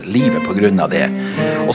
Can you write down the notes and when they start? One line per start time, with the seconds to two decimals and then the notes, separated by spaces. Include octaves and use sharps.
0.19 A#3 C5
0.49 F#3
0.90 C3 G3
1.35 A#2 D#3 F3 G#3 A3 A4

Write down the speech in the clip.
livet pga. det. Og